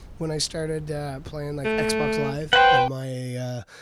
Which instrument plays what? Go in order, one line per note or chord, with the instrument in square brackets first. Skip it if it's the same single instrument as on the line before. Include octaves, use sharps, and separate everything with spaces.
[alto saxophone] A3
[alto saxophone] B4 [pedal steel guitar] C5 F#5 [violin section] G5